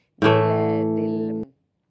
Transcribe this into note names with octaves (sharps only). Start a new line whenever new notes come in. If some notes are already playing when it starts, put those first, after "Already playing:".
A2 E3 A3